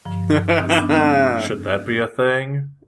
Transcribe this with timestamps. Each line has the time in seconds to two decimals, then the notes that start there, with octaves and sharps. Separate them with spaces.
0.05 G2 D3 F3
0.59 C4 D#4
0.78 B3 D4
0.96 G#3 C4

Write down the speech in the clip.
Should that be a thing?